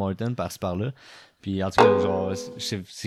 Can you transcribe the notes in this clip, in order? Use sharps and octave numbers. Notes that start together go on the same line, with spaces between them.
G#3 A#3 B3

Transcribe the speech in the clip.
Hortons par-ci par-là. Puis en tout cas, genre, je sais,